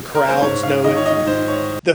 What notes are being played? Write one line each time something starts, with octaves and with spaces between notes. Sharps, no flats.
A#4
C5
G#2 C#5
F5
D#3 D#5
C#5
D#5
G#2 C5
C#5